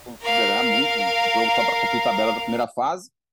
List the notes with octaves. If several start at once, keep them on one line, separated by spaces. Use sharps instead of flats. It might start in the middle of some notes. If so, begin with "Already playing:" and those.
A#4 F5